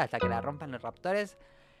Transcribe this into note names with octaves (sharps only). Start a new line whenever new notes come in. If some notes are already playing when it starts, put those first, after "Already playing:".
F#2 B4 D#6